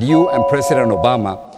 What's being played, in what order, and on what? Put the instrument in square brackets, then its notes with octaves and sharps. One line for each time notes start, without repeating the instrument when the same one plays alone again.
[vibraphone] C#5 F5 F#5 B5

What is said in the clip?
you and President Obama